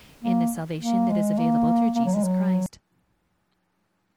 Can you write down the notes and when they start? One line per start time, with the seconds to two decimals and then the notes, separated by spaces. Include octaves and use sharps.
0.23 A#3
0.80 A#3
1.09 G#3
1.38 A#3
1.95 A#3
2.05 F#3
2.15 G#3
2.24 F#3